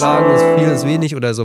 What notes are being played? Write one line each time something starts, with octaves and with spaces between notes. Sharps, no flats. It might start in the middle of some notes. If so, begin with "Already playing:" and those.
Already playing: A3 C4 D4
E3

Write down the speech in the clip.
sagen, ist viel, ist wenig oder so.